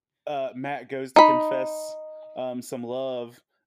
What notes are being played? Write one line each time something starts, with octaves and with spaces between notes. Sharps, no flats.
D#4 B5